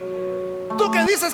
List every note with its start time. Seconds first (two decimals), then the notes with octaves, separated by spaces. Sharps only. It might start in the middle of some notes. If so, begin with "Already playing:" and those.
Already playing: F#3
0.70 A3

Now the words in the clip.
Tú que dices